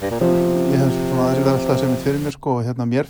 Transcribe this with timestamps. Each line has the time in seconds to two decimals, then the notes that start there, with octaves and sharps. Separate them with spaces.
0.02 G2
0.11 A#2
0.20 C3 F3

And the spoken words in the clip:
ég hef svona aðeins verið að velta það sem mitt fyrir mér sko, hérna mér